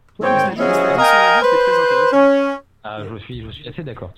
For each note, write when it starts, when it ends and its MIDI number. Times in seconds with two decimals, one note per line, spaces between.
0.23 0.44 44
0.23 0.44 60
0.23 0.44 73
0.23 0.44 79
0.57 0.96 53
0.57 0.96 61
0.57 0.96 64
0.57 0.96 66
0.57 0.96 68
0.57 0.96 75
0.97 1.40 70
0.97 1.40 75
0.97 1.40 77
0.97 1.40 79
0.97 1.40 80
0.97 1.40 82
1.41 2.10 71
1.41 2.10 72
2.11 2.53 61